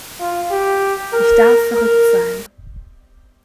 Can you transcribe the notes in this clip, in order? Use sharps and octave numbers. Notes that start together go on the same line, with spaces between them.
F4
G4
A#4
A#4